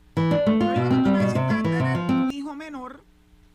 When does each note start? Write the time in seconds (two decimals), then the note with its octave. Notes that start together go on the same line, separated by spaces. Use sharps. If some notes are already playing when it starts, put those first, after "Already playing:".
0.17 E3
0.31 D4
0.46 A3
0.61 F4
0.76 B2
0.91 C4
1.05 G3
1.20 B2
1.35 C3
1.50 A3
1.64 E3
1.80 C3
1.95 F3
2.09 C4